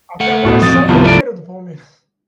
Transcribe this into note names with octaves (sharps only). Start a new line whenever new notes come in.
A3 F#5
D1 B2
F3 A#3 C4 D#6 A6
C2 G2 D#3 F3 B3
A3 C#5 D5